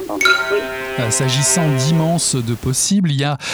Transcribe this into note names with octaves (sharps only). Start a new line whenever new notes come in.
C3 F6 C#7